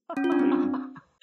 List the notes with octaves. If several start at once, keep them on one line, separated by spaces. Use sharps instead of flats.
C#4
F4
D4
C4